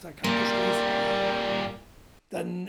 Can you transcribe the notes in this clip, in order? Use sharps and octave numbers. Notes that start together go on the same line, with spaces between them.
A#2 G3 A#3